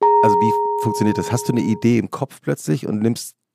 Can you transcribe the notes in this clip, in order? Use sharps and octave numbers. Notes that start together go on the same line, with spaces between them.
G#4 A#5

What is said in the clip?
Also wie funktioniert das? Hast du eine Idee im Kopf plötzlich und nimmst